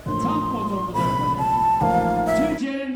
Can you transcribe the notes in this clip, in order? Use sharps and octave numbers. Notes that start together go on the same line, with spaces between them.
A1 A2 F3 A#3 D4 C6
C2 A#2 F3 G#3 C4 B5
A5
A1 G#2 F3 A#3 D#4 F5
E5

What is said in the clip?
tank motorunu da yapacaktır. Türkiye'nin